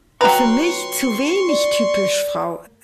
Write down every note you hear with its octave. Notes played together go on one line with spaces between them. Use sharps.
F#3 B4 G5 A#5 C6 C#6
D5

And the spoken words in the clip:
für mich zu wenig typisch Frau.